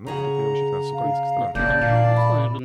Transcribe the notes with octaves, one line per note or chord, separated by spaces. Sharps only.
C#3 G#4 F#5 A#5
F5
F#1 A#2 A#3 D5 A5 G6
A#2 D4 F5
E4 B5